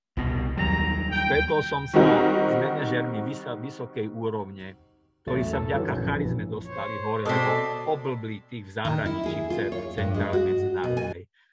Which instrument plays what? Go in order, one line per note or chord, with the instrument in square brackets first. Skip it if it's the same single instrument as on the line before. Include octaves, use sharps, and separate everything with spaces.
[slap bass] C2 B2
[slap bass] D#2 F#3 G3 [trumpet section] A#5
[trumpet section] G5
[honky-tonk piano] D#3 G3 C4 D#4 F#4 A#4
[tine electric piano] A1 E2 F#3 A3 A6
G#2 A4
G2 D3 E3 F#3
A#1 F#2 A#2
A#1 E3
[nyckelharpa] C5 C#5
[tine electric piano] B2 D6 B6 [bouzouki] G#3 C4 [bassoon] A4 [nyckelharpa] D5 A5
[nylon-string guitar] D#3
E4
G#4
F4
C#5
G2
G#3
F#4
B2
G#5